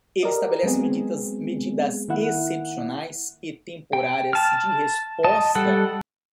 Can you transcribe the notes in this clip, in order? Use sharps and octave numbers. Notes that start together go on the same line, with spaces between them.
G4 A#4 D5 D#5
F#3 G#3 B3 C4 G#4
D#3 A#3 E4 F#5
G5
A5 F6
D#5 A5
G3 A4 F#5